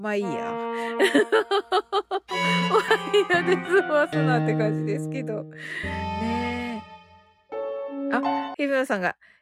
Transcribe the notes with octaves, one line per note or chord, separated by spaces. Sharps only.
A#3
F3 A4 C#5 B5 F#6
G4 G#4 C5
F3 C4 F#4 G4
F4 F#5
D#3
F2 G3 A4 D#5
A4 C#5
C#4
F#5 A5 C6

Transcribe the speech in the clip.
まあいいや。まあいいやで済ますなって感じですけど。ねえ。あ、日比野さんが、